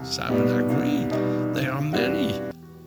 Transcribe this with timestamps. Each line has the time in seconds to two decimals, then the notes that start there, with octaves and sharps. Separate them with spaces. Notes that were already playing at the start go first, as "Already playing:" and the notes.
Already playing: C2
0.28 B2 G3 B3 D#4
0.69 C2
1.11 B2 G3 B3 D#4
1.53 G2
1.93 E3 G3 C4 F#4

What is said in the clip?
Simon, I agree, they are many,